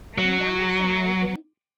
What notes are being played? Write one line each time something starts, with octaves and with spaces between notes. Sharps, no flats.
F#3